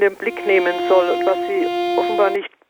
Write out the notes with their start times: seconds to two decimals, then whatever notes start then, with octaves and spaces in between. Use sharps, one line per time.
0.25 F4
1.59 F4